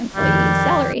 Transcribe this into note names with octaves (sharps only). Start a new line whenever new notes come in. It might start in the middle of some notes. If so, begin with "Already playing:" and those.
F2 D#3 G3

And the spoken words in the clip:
employee's salary